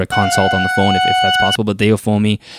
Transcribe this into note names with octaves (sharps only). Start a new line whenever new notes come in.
F#5
F5
F#5